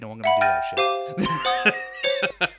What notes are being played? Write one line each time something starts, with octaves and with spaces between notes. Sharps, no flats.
E5 F#5 B5
G5 F6 G6 A6 A#6 D#7
G4 C5 F5 D6 D#7
C6
C5 F#5 D#6
C5 C#5 C#7 F7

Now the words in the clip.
no one gonna do that shit. yeah,